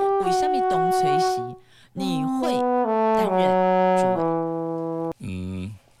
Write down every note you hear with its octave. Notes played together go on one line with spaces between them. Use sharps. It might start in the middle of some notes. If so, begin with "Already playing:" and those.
Already playing: G4
F#4
C4
B3
A3
F#3
E3